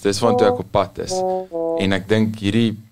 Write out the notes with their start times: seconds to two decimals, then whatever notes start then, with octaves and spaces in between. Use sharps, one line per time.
0.22 B3
1.09 F#3
1.53 E3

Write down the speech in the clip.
Dis waartoe ek op pad is. En ek dink hierdie